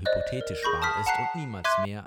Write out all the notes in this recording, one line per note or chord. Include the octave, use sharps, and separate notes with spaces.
C5 D5 D#5 F#6
A#4
G#4 B5 C#6 G6 A#6
A5 D#6 F6 B6
F#5 A5 A#5 F#6 C7
E5 C6 D6 F#6 G#6 D#7